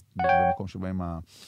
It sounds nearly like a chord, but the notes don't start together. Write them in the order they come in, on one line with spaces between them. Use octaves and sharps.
F#5 C#5 G5